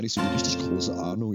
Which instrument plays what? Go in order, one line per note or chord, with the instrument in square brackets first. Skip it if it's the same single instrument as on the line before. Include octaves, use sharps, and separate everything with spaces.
[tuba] F2 [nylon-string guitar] A#2 C#3 A3 [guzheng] A#3 F4 A5